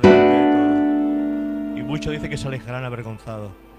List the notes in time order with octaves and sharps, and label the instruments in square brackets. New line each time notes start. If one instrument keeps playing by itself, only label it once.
[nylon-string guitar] A3 B3 D4 F#4 B4